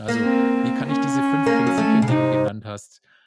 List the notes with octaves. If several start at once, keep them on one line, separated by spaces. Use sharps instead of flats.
A#3
C4
C#4
A#3
F#3
A3
C#3
C3 D#4